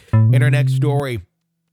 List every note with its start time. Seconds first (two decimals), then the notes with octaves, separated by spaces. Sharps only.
0.13 A2
0.30 B2
0.46 C3